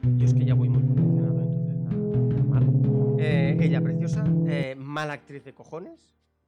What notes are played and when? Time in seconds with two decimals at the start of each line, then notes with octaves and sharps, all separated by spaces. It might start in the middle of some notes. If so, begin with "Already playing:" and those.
0.03 B2
0.21 B2
0.27 C#3
0.51 B2
0.74 C#3
0.97 E3
1.91 G#3
2.14 B2
2.31 D3
2.37 C#3
2.54 B2
2.61 C#3
2.84 G#3
3.32 E3
3.45 D3
3.59 E3
4.13 D3
4.26 E3